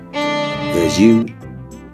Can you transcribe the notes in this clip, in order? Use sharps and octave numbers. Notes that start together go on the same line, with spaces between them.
D3 G#3 D4
D4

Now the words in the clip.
There's you.